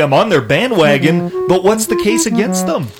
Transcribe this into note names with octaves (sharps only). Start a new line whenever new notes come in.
G#3
F3
F#4
A3
F4
E4
A#3
F#3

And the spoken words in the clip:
I'm on their bandwagon, but what's the case against them?